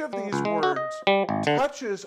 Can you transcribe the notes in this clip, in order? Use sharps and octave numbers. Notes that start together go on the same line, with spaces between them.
G3
C#2
G#3
F#4
D#5
G3
G#1
D3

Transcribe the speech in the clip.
of these words touches